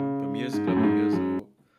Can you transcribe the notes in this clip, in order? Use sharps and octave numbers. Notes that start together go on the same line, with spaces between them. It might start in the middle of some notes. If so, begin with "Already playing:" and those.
Already playing: C#3
G#2
F#2
A2
G#2
F#2